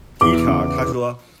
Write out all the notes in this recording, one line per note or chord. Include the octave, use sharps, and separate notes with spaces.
E2 D6
C#3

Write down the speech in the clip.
第一条，他说，